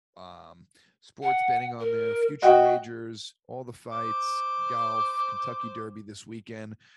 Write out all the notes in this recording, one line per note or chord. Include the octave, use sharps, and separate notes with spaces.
F#5
A#4
F#4 D#5 F#5 G5
C5 D6